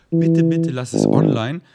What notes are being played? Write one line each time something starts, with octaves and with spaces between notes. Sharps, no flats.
E3
G#1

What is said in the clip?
bitte, bitte lass es online.